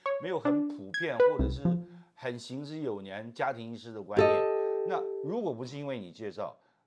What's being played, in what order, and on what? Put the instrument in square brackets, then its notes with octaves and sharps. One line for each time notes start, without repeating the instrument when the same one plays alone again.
[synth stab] C#5
D4
G#6
B4
C2
F3
[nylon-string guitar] G4 A4 D#5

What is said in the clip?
没有很普遍或者是很行之有年家庭医师的观念。那如果不是因为你介绍，